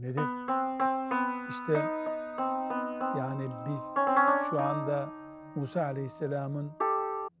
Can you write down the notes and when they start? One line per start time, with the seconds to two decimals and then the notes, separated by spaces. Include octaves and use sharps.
0.17 B3
0.48 C4
0.80 C4
1.11 B3
1.75 D#4
2.06 D#4
2.38 C4
2.70 B3
3.01 C4
3.96 C#4
4.07 C4
4.16 C#4
4.27 D4
4.59 D#4
6.80 G4 A4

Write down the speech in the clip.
Nedir? İşte yani biz şu anda Musa Aleyhisselam'ın